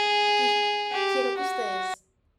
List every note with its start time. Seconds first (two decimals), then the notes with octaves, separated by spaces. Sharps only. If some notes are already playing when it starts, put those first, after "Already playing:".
Already playing: G#4
0.92 G4
1.39 F#4